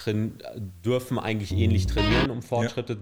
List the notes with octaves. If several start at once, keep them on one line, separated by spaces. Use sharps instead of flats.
F#2
A#1
D#4
E3 G#3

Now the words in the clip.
dürfen eigentlich ähnlich trainieren, um Fortschritte, ja.